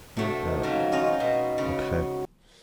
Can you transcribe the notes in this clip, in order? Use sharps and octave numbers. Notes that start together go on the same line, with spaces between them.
C3 A3 D4 F#4 A5
D#4 C5
G#2 C#3 F3
C#4 D#4 F4 F#4 D#5
B2
C#3 B5 C6 D6